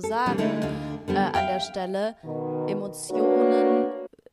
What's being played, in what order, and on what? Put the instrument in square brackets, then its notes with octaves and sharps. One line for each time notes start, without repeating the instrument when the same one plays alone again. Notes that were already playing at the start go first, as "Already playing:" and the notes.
[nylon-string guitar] A4
A#2 E3 G3 C4 D4
D3 G#3 A3 D#4 E4
D2 D3 F5
D3 G3 B3
E5 F5 G5
[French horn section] B2 D#3
A3 A#3 D4 F#4 B4 C#5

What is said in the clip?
sagen äh, an der Stelle. Emotionen